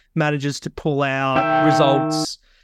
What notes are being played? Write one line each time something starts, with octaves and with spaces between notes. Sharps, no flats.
D#3 E5 G5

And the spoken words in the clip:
manages to pull out results,